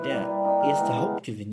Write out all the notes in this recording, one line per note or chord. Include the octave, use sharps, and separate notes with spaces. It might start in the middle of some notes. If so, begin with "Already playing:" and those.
Already playing: E4 B4
G3 A#3
G3
A#3 D#4
C#3 A#4
E3 G#3 B3
C#3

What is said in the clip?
der erste Hauptgewinn